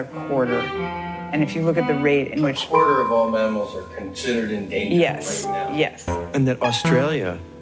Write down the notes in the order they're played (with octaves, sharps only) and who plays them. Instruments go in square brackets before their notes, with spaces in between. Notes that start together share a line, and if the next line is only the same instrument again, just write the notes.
[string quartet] D#3
G4
F3
G3
B3
[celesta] A4 B5 C6 D7
[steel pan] D3
G#3
G4
[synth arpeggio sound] F2
G#5
E3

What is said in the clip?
a quarter. And if you look at the rate in a which. A quarter of all mammals are considered endangered Yes, right now. yes. And that Australia